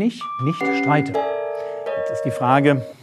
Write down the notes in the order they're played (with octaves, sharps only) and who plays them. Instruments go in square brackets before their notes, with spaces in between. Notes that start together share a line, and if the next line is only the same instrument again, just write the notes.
[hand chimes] D6
C#4 G4 B4 F#5 C7
A4 A#4 D5 E5 G#5
A#4 C#5 D#5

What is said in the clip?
ich nicht streite. Jetzt ist die Frage,